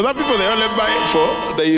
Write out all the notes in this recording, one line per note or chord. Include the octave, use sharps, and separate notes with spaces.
A#3 A4 A5 B5
D#4 A4